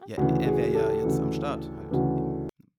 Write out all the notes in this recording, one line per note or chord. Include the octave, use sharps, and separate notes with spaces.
D2 C#3 E3
F#4 G#4
G4 A4
D2 C#3 E3
D2 C#3 E3